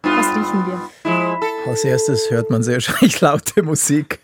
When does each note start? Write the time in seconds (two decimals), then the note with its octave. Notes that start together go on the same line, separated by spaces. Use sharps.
0.04 G2 B3 F4
1.05 F3 G#3 E4
1.42 A4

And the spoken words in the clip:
Was riechen wir? Als erstes hört man sehr schrecklich laute Musik.